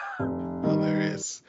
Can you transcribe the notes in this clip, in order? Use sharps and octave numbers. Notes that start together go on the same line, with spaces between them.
F1
D#3 G3